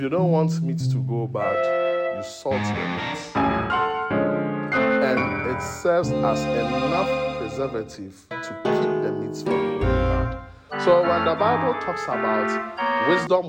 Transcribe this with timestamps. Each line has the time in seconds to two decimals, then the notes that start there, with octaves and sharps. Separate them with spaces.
0.18 E3
0.80 C3
1.40 F3 E5
2.51 G#2
2.74 F2
2.98 D4 A#4
3.35 D#1 A1 F#2 G#5
3.70 A4 F#5 C6 F6
4.10 D3 F3 G#3 C#4
4.72 A3 C4 D#6 F#6 C7
5.16 E1 G2 C#6 C#7 D7
6.03 D2 C4 F5 D#6
8.31 E4 B4
8.65 D#3 G#3 A3 B3 F#4
9.46 G3 A#3 C#5
9.81 A1 F2 A#2 C4 C#5 F5
10.71 D3 G3 B3 G4 F#6
11.02 F2 A3 C#4 F4 A4 F6
11.38 G2 E3 D#4 D6
11.72 G#4 A4
12.11 A3 F4 G4
12.78 A#3 B3 A#4 C#5 A#5 G6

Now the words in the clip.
you don't want meat to go bad, you salt the meat. And it serves as enough preservative to keep the meat from going bad. So when the Bible talks about wisdom